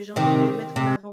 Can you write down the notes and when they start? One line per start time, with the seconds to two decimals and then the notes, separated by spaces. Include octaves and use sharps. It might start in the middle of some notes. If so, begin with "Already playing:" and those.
0.16 C3 D#3
0.76 C3